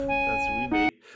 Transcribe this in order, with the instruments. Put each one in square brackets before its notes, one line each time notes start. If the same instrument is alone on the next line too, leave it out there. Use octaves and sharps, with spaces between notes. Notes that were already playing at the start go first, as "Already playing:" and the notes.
Already playing: [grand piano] C#4
[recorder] G#5
[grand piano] D#4 [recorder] F#5